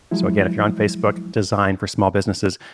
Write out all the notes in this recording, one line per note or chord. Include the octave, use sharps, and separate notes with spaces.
F3 F#3 G#3 E4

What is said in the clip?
So again, if you're on Facebook, Design for Small Businesses,